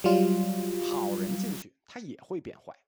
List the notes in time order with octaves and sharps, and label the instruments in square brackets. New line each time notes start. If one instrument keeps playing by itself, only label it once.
[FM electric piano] F#3 G3 F4